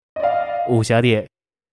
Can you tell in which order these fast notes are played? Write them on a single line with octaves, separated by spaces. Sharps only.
D#5 D5 F5